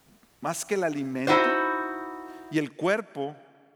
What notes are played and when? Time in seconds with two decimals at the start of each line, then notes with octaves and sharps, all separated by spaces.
1.27 D#4 E4 F#4 C5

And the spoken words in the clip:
más que el alimento y el cuerpo